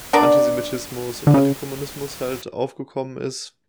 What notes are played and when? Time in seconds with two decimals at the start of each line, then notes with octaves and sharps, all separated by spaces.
0.13 B3 D4 A#4 D5
1.27 D3
1.34 C#3